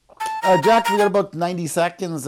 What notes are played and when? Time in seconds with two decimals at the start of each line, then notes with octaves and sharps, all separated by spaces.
0.20 A5
0.42 A#5
0.63 A#5
0.85 A#5
0.98 G#5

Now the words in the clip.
Uh, Jack, we got about 90 seconds.